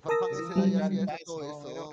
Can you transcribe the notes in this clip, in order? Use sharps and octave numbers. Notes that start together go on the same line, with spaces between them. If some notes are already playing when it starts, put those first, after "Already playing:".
A#4 A5 D#6 E6 A#6
F#3 G3